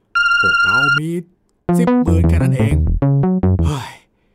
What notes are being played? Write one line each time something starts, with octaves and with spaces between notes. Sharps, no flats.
F6
F3
B3
F2
E2
C3
A2
D#2
E1
C#3
F#3
F#2
E2